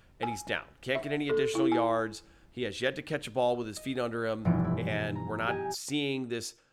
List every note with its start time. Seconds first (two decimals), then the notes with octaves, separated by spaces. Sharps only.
0.23 G#5
0.95 E5
1.30 A4
1.55 E4
1.72 G#5
3.77 D#5
4.45 F1 G2 B2 E3 F3 D7
4.64 E4
5.15 A#5
5.47 G4 D#5 G#5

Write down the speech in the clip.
and he's down. Can't get any additional yards. He has yet to catch a ball with his feet under him, and we're not seeing this